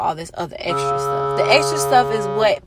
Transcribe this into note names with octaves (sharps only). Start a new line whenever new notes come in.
C#3 F5 E6